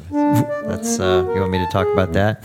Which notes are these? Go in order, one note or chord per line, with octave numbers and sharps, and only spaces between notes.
D4
D5
A3
A#3
F#4
A#4
A5
G#4
E2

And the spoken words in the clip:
That's uh, you want me to talk about that?